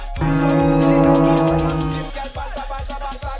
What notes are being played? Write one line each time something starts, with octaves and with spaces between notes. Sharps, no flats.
D#3 E3 C#4